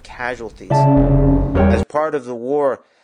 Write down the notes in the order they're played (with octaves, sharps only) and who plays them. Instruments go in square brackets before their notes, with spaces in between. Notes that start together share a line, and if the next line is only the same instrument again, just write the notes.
[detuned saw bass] C#3 [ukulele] D5 E5 A5
[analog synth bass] F1
[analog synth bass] E2 [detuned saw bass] G3 [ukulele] A#4 C#5 G5